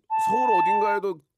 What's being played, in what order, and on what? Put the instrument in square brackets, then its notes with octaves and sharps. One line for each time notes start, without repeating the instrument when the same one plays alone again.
[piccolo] A5